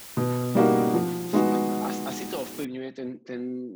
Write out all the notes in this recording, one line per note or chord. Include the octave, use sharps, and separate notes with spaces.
B2
G3 A#3 D#4 F#4
F3
G#3 B3 D#4 F#4